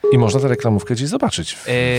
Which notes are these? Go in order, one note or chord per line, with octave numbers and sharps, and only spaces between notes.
G#4